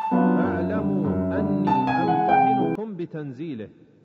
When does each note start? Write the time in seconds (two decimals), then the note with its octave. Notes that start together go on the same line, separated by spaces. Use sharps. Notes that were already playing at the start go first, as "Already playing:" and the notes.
Already playing: A5
0.11 F#3 B3 D4 F4
0.43 F#2
0.74 D3 G3
1.04 F#2
1.35 D3 G3
1.66 C3 A5
1.87 G#5
1.97 E3 G#3
2.08 F#5
2.28 C3 G5
2.59 E3 G#3